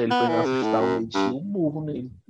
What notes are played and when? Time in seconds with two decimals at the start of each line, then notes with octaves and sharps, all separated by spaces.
0.11 B3
0.28 E3
0.45 C3
0.63 A2
0.80 F#2
1.15 G2